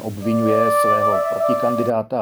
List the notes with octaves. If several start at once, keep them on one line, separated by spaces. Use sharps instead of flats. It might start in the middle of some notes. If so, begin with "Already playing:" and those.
D5
E5
D5